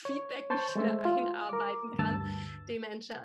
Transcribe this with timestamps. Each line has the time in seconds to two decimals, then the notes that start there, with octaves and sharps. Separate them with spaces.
0.05 C#5
0.50 C5 A5 C6 C#6 G6 A6
0.76 G#3 A3 C5 E5
1.05 F4
1.49 A#4 D6
1.99 D2 G2 A5 E6 A6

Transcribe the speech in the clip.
Feedback nicht mehr einarbeiten kann. Dements